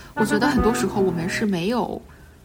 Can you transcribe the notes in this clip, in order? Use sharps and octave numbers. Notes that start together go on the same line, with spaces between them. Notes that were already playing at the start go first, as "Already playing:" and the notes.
F#1 F#2 C#3 D4
D4
D4
C#2 C3 F3 B3
B1 B2 G#3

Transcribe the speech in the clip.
我觉得很多时候我们是没有